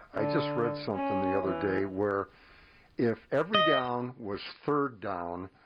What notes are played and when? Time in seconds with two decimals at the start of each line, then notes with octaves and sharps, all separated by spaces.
0.15 D3
0.95 C#4
1.44 E3
3.55 D#5